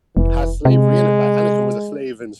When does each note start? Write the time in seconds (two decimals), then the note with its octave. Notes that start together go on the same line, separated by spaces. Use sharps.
0.17 F1 E3
0.65 C3 G#3